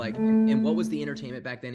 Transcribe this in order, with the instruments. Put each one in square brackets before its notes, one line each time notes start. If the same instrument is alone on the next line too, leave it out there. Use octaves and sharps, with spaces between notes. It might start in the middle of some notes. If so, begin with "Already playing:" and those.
[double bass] A3